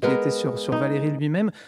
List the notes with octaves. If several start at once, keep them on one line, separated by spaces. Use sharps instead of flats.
G#3 B3 A#4
D#4